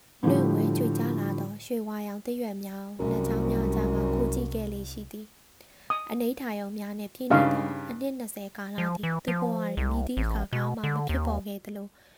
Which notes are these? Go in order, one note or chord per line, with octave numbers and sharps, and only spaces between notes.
A2 D3 F3 G3 G4
C2 F#2
D#6
G2 C#3 D#4 F5
F3
E3
F3
C2
A1
B2
D3
D#2